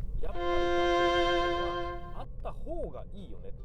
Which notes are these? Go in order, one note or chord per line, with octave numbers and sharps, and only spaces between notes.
F4 C5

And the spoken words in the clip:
やっぱり学歴っていうのはあった方がいいよね。